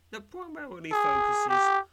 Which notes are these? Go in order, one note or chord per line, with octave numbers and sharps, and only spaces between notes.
G#4
G4